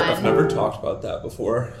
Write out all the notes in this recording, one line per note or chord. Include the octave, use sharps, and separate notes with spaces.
C#2 C#3 E3 G3 G4 A4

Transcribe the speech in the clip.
I've never talked about that before.